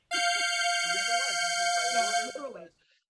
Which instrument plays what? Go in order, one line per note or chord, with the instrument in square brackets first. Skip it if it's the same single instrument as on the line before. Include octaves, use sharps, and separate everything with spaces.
[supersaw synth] F5 G6 C#7